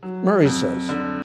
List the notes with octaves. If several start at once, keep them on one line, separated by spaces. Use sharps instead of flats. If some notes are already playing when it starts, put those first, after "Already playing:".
F#3
F2
D3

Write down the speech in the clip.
Murray says,